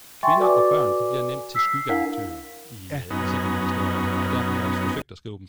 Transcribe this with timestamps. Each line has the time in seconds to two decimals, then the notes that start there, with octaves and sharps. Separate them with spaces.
0.23 E5 G5 G#5 C6 C#6 A6
0.37 F#4 A4 B4 D5 G#5 D6
1.55 E6 B6 C7
1.89 D4 E4 A#4 F5 F#5 B6
3.11 F#2 B3 C#4 D#4